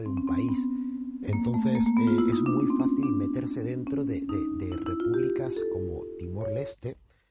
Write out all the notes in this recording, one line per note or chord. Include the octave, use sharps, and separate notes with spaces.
C4
C#4
C4
B3
A#3
A3
A#3
A#3
B3
F4
E4
D#4
D4
C#4
C4
C#4
D4
C#4
D#4
E4
E4
F4
G4
A4
C#5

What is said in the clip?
de un país. Entonces eh, es muy fácil meterse dentro de, repúblicas como Timor-Leste,